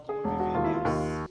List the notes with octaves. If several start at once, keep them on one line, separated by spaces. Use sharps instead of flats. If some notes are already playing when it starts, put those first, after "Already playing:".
G#4
E1
F#4
D#2 F4
E4
F4
D#2